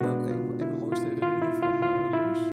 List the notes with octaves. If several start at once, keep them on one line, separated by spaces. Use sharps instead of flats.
B2 G#3 B3 D4 F#4
F4
E4
F4
F4
E4
F4
F4
E4